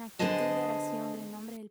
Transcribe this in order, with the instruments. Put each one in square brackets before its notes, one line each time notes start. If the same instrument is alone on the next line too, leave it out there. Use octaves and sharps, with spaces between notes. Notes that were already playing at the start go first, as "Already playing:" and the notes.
[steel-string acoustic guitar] D3 B3 G#4 C5 D#5 A5